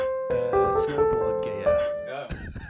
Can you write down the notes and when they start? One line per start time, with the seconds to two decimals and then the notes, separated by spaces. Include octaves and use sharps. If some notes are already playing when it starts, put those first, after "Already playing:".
Already playing: C5
0.30 B4
0.53 G4
0.64 G4
0.75 A4
0.98 A4
1.21 C5
1.66 D5